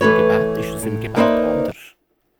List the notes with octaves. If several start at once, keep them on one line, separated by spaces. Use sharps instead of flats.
E3 A3 B4 C#5
A2
A#3 D#4 B4 C5 D5 E5